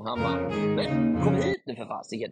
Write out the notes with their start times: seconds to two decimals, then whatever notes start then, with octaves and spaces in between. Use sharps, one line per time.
0.16 F2 C#3 A#4
0.49 G#2 D#3 G#4
0.82 D#2 C#3 D#4
1.14 F2 C#3 F3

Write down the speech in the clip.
Han bara, men kom hit nu för fasiken.